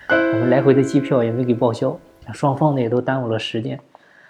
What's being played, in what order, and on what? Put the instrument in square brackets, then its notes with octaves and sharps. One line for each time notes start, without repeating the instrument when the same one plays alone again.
[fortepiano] E4 C5 F#6